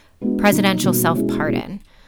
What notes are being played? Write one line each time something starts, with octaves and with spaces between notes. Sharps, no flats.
G#3 B3 D4 F#4
B2 G3 A#3 D#4
B2 G3 A#3 D#4
B2 G#3 C#4 E4 G#4
B2 G#3 C#4 E4 G#4